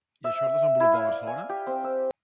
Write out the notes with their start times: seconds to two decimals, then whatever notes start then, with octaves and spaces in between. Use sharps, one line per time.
0.24 E5
0.46 E5
0.80 E4
0.93 F5
1.09 D5
1.27 G#5
1.49 G4
1.67 C4
1.84 E6